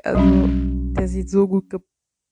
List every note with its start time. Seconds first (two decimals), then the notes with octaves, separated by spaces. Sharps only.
0.15 B1 F#3 G3 C#4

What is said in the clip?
Also, der sieht so gut